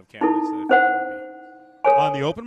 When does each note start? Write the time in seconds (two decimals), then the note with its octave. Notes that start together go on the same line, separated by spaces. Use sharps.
0.21 D#4 E4 A4
0.69 C#4 C5 F#5
1.84 A4 C#5 G#5